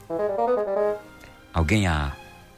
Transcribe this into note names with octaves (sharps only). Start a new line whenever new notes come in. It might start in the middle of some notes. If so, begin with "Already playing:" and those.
E3
G#3
G3
A#3
B3
G#3
G3
G#3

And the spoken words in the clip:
Alguém a